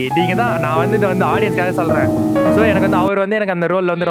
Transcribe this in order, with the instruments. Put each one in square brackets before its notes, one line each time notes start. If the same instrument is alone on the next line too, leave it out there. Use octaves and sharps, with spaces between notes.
[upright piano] G#5
B2 F#5
C#2
C#2 E5
B2
B2 G#4
C#2
B2
B2
A1 A4
D#3
D#3
D#3
A1 D#5
A1
A1
D#3 C#5
F#1 D#5
F#1
F#1
D#3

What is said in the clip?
நீங்க தான் நான் வந்து இதை வந்து ஆடியன்ஸ்க்காக சொல்றேன். சோ எனக்கு வந்து அவர் வந்து எனக்கு அந்த ரோல்ல வந்து.